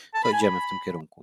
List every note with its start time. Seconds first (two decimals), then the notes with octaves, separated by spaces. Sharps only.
0.14 A5
0.24 B5
0.33 G#5
0.42 B5